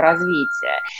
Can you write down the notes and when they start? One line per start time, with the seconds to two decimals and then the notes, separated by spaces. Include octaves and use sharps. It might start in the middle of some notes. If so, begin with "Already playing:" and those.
0.07 F6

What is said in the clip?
развития.